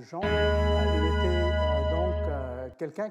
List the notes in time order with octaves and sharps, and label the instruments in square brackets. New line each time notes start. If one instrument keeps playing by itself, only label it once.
[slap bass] D#2 [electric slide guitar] G#3 [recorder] B5